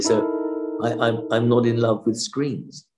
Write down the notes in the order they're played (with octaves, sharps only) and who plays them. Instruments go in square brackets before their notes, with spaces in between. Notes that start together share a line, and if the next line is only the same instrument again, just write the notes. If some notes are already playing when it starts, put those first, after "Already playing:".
[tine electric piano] D#4 E4 A4 A#4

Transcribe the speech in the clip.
So I, I'm, I'm not in love with screens.